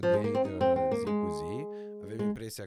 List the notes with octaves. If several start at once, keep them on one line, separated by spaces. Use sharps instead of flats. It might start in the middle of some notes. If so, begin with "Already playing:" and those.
F3
G#3
A#3
C4
D#4
C4
C4
A#3
G#3
G#3